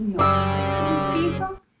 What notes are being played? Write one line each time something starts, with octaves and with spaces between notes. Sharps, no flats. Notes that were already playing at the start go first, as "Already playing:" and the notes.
F#2 C#3 G3 D5 E6